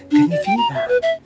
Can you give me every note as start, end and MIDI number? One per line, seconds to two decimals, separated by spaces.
0.11 0.25 62
0.31 0.41 74
0.45 0.56 79
0.57 0.68 82
0.74 0.87 76
0.88 0.97 71
1.02 1.11 76